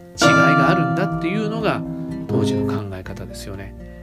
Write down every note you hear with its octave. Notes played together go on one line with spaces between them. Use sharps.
C3 D#3 E3 D5 F5
G#2 C3